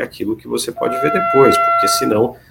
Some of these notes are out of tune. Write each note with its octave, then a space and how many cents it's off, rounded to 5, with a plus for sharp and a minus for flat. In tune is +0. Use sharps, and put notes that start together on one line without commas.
F5 -45